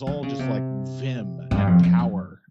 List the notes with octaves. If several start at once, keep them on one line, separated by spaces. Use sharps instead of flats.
D3
C#3
C3
G2
F2
F2
F#2